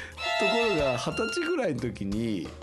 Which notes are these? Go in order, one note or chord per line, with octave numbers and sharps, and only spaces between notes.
E5 F5 A5 A#5 E6
F6